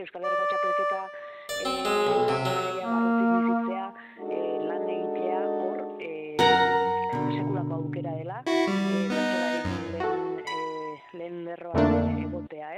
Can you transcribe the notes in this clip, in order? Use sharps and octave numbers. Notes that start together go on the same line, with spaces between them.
D5
D5
C4
G#3
B1
C3
F#3
A#3
G#3 D4 D#4 F#4 G4 A4
F#2 A#4 F#5 A#5
B2 D3
E4 F#4
G3
B3 D#4
F#2
F#4 A4
B5
F2 D3 A3 A#3 D4